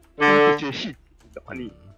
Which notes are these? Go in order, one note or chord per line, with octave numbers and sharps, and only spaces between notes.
D3